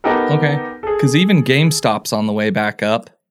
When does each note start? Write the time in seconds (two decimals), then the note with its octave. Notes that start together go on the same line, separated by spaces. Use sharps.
0.04 B3 D#4 G4 A4 A#4
0.83 G#4 A4